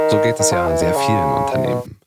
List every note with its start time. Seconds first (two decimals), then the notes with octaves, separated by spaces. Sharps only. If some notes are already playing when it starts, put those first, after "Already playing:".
Already playing: D#3
0.39 D#3
0.52 F3
0.67 E3
0.82 D#3
0.96 C#3
1.52 C3
1.66 B2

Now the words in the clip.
So geht es ja sehr vielen Unternehmen.